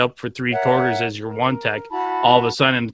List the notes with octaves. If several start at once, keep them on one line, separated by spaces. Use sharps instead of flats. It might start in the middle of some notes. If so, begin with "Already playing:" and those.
A#4 C#5 E5 F#5
A#4
E4 F#4 A5 B5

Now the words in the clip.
up for three quarters as your one tech all of a sudden